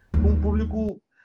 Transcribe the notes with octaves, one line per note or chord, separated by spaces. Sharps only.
D#2 G3